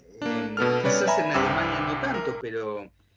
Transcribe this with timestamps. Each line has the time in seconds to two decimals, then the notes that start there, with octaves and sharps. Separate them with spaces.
0.22 A#3 D4
0.57 B2 B3 A4 F6
0.83 G3 C#4 B4 C#5 D5
1.07 E5 G#5 A#5 B5
1.34 C2 G2 C3 G4 E6
2.14 A#4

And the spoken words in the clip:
em, quizás en Alemania no tanto, pero